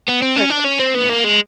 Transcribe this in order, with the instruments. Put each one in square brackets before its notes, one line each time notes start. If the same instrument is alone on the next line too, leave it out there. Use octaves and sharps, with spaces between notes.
[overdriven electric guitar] B3
C4
C#4
D4
C#4
C4
B3
A#3
G#3